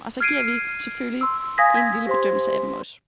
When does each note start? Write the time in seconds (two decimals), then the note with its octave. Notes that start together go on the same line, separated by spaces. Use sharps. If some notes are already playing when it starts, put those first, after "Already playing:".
0.20 F6 G#6 C7 D7 D#7
1.21 C6 E6
1.58 F5 G#5 D#6 G#6 A#6 B6
1.75 G#6 B6
2.07 G4 C5 C6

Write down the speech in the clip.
Og så giver vi selvfølgelig en lille bedømmelse af dem også.